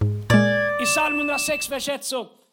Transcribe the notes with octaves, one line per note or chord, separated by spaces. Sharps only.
G#2
A#2 G#3 D5 G#6
E7